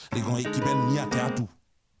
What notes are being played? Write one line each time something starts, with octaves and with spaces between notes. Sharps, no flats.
A2 C3
D3 G#3 D#4
B4
B2 G#3 A#3 C4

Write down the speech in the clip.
Les grands équipes mis à terre à tout.